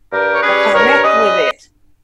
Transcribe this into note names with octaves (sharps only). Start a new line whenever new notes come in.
G2 G4 A#4
C#5
G3 C#4 G#4 B4
G2 A#4 C#5
G3 C#4 B4 D#5